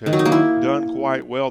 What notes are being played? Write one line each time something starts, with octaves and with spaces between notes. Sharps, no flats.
D#3
F#3
D#4
A#3
E4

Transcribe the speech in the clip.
has done quite well.